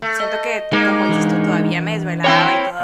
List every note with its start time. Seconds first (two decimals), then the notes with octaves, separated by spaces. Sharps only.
0.02 A3
0.20 D#5
0.73 G#3 A#3 D#4
1.09 E3 D4
2.24 A#3 C4 E4 C#5 G5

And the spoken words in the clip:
siento que, como dices tú, todavía me desvelaba y todo. Ajá.